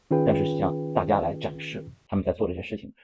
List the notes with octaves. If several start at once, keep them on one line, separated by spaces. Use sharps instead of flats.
D#3 C#4 F4 G#4 B4 G5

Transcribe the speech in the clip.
但是向大家来展示他们在做这些事情。